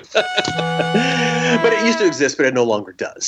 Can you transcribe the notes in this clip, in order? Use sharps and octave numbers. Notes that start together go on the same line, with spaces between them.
F#5
E3
E4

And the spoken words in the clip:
but it used to exist, but it no longer does.